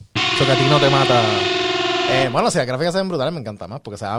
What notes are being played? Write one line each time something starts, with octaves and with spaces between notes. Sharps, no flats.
F4 F#4